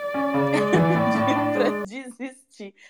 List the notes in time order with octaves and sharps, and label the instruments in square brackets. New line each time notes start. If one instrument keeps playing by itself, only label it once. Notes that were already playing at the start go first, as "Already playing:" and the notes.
Already playing: [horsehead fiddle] D5
[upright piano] C#4
C#3
G#3
E3
A2
A2
D4
G#3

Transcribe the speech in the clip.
um dia para desistir.